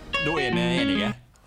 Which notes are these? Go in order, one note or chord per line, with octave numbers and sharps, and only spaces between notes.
C#5
F#4
F3
C#4
G#3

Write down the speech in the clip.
Da er vi enige.